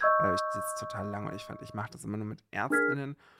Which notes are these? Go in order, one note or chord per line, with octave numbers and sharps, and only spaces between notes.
D#5 C#6 E6 G6 G#6
D4 G#4 A#4 F6 G#6 B6